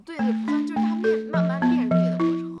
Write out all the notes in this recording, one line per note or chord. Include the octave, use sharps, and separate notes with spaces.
A3
D4
A3
A4
F3
B3
F3
E4